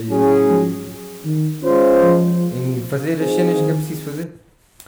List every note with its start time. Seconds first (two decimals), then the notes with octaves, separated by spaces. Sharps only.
0.09 F#3 C#4 G#4
0.47 F3
1.25 D#3
1.63 G#3 C#4 F4 C5
2.02 F3
3.18 F3 C4 D#4 G#4
3.57 D#3